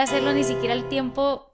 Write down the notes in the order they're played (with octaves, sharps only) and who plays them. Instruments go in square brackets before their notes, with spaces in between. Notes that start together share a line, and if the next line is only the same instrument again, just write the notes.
[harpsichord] C3 E3 D#4 F4 B5 D#6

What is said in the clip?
hacerlo ni siquiera el tiempo